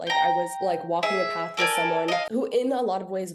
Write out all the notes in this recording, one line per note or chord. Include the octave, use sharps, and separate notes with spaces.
G5 A#5
G#4 E5
A4 A#4 D5 G#5
D#5 F5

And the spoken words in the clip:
like I was like walking a path with someone who, in a lot of ways,